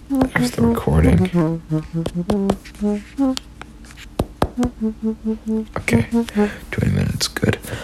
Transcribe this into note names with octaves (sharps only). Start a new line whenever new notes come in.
C#4
C4
B3
A#3
C4
F#3
F3
D#3
E3
D#3
E3
F3
G#3
G3
G#3
C#4
C4
B3
A3
A3
A3
A3
A#3
A#3
G#3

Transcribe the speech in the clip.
there's the recording. Okay, twenty minutes, good.